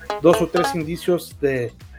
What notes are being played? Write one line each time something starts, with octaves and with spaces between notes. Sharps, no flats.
G#3
A3
B3
C#4